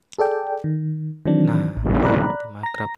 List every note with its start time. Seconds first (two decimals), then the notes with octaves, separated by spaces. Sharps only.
0.18 G#4 A4 D5 G5
0.64 D#3
1.26 D#3 E3 F#3 C4 D4
1.77 A1
2.03 D5 A#5 B5 F#6
2.63 A#5 A#6